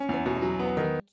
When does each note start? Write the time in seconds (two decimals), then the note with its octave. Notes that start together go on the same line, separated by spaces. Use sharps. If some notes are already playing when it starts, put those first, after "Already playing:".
Already playing: C#4
0.09 E2
0.26 B2
0.42 F#3
0.59 B3
0.77 D#3